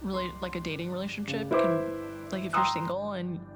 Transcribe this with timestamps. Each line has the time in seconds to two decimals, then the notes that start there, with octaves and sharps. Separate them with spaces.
0.14 C6
1.28 C#3
1.51 E4 B4 C5 E5 D6
2.53 G5 A#5 C6 D#6 E6 F#6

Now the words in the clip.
Really, like a dating relationship can, like, if you're single and